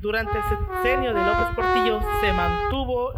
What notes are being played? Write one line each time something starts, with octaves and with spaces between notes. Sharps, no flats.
G#4
F#4
F4
F#4
G#4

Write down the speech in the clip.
durante el sexenio de López Portillo se mantuvo